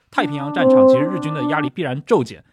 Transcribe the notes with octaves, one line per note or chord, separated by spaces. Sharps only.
D4
C4
D4